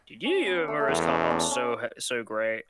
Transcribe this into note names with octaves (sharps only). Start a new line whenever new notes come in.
C#4
B3
A3
A3
E2 B3
B3
C#4
D4
C#4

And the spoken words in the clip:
Dude, Yu Uemura's come on so so great.